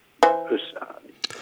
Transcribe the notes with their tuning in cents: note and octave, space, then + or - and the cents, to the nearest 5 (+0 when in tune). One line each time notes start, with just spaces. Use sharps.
E3 +0 C5 +0